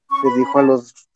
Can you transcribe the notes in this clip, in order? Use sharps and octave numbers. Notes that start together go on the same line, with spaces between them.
C#4 C#6
B4 B5
C#4 B5
C#4 A5